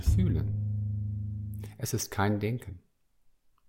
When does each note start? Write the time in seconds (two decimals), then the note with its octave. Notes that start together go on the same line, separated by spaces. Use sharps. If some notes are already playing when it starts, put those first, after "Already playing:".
0.06 D#2 G#2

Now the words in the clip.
Fühlen. Es ist kein Denken.